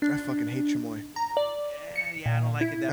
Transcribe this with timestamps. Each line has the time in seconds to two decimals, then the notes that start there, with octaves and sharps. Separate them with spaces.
0.02 D4
1.16 A#5
1.37 D5
1.96 C#7
2.26 A#2
2.61 E4